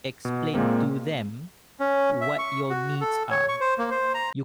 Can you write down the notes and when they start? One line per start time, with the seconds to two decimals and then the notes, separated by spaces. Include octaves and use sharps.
0.25 B2
0.54 A#2 G#3 A#3 C4
1.80 C#4
2.21 E5
2.39 C#6
2.70 F#4
3.01 A4
3.31 C#5
3.49 C#6
3.61 C5
3.78 A#3
3.91 C5
4.14 A#5